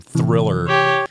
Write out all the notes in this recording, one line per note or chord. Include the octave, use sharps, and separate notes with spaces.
C3 E3
G4 C#5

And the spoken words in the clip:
thriller.